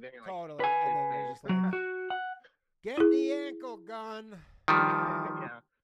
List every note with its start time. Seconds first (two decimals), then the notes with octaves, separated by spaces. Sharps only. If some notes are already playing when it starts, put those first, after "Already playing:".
0.60 B4 G#5
1.49 F#3
1.73 F#4
2.10 F#5
2.97 E4 G#4
4.68 D#3 F3 G3